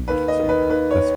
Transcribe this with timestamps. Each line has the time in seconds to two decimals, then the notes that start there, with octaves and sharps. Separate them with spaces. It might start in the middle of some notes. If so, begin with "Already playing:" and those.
0.08 D#2 B4
0.28 D#5
0.40 D#3
0.49 B4
0.69 D#2 B4
0.91 C#5